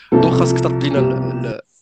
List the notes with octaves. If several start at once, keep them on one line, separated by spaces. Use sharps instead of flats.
C2 C3 F3 A4
C2 C3 F3 G4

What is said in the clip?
donc خاصك ترد ال-